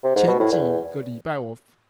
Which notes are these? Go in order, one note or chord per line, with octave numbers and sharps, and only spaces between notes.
C3
G#2
B2
A2
E2